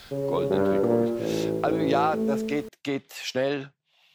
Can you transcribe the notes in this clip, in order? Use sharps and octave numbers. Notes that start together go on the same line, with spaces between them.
C#3
G2
A#2
A1
A1
A3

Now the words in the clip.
goldenen Trikot ist. Also ja, das geht, geht schnell,